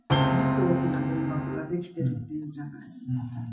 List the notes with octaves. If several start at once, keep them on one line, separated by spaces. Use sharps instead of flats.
F#1 C#2 C3 C4 A5 G7